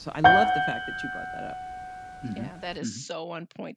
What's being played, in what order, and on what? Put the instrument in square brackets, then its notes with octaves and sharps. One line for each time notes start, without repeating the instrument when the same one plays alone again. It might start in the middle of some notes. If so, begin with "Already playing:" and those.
[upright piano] F#5 G6